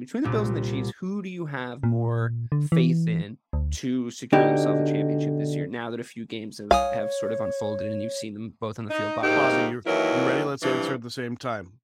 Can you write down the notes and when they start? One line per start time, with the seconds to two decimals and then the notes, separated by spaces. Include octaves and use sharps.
0.24 C2 A#2
1.83 A#2
2.52 D3
2.72 E3
3.53 D2
4.33 B2 D3 D#4 G4
6.71 C2 C#5 F5 G#5 D#6
8.90 D#4
9.23 D2 G#2 A#3 D#4 G4
9.86 D#2 E3 F#3 E4 A#4
10.62 G2 C3 E3 F3